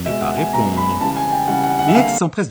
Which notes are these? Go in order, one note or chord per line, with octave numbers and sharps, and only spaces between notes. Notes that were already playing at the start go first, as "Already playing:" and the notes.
B2 G#3 E5
F#5
G#5
B2 G#3 A#5
B5
C#3 E3 G3 A5
G#5
G5
C#3 E3 G3 F#5
F#5
F#5
E5
D3 G3 A#3 F5